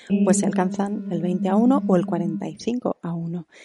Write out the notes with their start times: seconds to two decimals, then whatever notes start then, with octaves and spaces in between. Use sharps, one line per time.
0.10 G3 G#3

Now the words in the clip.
Pues se alcanzan el 20 a 1 o el 45 a 1.